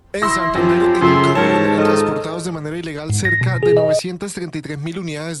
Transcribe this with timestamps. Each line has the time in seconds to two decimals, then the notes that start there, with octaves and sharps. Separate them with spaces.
0.22 E4 C6 E6 A#6
0.55 F#2 F3 C4 F4 G4 C5
1.01 F#2 C#3 A3 E5 C6
1.35 G#2 G3 A#4 C#5 A5
1.77 D#3 F4 A4 D#5
3.10 G#2
3.25 A#6
3.41 B2
3.63 G#4
3.77 D#5